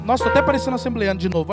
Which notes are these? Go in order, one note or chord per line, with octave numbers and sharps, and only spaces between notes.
A#4 C5